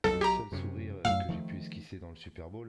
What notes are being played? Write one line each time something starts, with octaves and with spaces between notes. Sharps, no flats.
B1 A4
G4 A#5
F#2 C3
F#2 A2 F5 E6
D#3 F3 A3